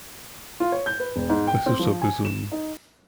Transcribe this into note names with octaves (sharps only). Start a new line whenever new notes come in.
F4
C#5
G6
B4
E1
G#2
G5
C4
F3
G#5
E7
D#4